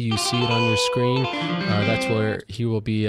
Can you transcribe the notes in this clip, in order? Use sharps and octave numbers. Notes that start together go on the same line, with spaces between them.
G4
F4
G4
F4
A4
B4
A4
F4
D4
E3
F3
G3
F3
C4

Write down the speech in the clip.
You see it on your screen. Uh, that's where he will be.